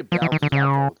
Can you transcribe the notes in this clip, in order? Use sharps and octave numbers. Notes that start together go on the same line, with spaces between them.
F3
E3
D#3
D3
C#3